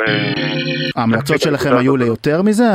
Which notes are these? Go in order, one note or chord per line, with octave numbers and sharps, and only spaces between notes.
B2 D3 F#3 C4 D4 G#4
D3 D#3 B3 C#4 F4 C5
C#3